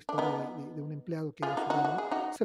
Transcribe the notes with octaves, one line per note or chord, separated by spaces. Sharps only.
D4
B3 D#4
F4 G#4
D#4 F#4
D#4 F#4
F#4
G#4
D#4 F#4